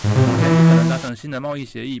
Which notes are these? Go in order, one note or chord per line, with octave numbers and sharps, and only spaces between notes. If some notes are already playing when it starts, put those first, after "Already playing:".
G#2
C3
A#2
E3